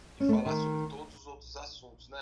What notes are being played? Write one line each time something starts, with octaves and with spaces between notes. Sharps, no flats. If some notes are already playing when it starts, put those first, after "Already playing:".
C#4
A3
B3
D#3